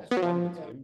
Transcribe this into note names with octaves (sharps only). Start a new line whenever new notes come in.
B3
F#3
F3